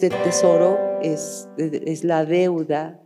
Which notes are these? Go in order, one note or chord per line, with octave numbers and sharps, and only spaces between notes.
G3 B3 C4